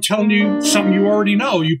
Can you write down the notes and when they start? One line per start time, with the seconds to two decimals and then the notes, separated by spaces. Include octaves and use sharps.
0.17 A#3
0.40 D4
0.64 D#4
0.73 F4
0.81 D#4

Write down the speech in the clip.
telling you something you already know. You